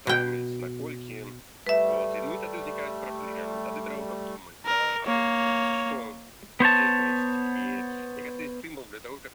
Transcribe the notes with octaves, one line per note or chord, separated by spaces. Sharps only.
B2 G5
G3 A3 B4 E5
A#4
A#3 C#5
B3 C5 C#5 A5